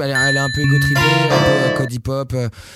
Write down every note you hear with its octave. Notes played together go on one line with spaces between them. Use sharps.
A6
C#3
F4 A#4 F5 B5
G#2 D3 F3 E4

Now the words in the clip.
Elle, est- un peu ego trippée, un peu euh, code hip hop euh,